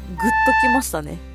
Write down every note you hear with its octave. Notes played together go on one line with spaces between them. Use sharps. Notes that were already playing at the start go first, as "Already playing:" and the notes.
A5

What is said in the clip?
グッときましたね。